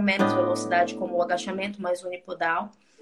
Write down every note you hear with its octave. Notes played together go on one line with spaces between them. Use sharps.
A2 B3 D4 D#5